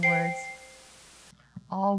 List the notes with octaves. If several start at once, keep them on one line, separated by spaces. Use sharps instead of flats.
C5 G5 C7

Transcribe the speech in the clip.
words? All